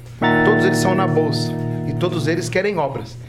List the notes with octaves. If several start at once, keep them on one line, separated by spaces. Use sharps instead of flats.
A#2 D#3 E5 F#5 A#5 A6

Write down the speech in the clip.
todos eles são na bolsa e todos eles querem obras.